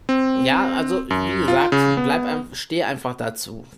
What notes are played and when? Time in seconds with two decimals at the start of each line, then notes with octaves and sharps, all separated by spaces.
0.09 C4
1.10 F#2
1.48 F4
1.72 C#3
1.97 B3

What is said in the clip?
Ja, also wie gesagt, bleib einfach, steh einfach dazu.